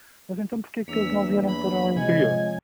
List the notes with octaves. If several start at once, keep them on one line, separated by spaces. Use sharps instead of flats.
E2 A#3 D4 C#5 E6 B6
B5
C3 F3 G#3 C#5 D#5 G#5